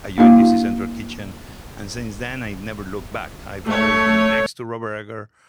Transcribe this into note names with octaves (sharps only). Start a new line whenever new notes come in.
A#3 D4 E4 F#4 F5
A3 C#5